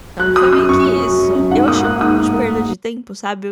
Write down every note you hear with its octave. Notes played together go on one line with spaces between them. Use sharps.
F#3 F#6
F#3 D#6
F#2 D#6
F#2 C#6
C#4
F#3
F#3
F#2
G#2 F#5
A#3 D#6
A#3 F#6
G#2 D#6
A#3
A#3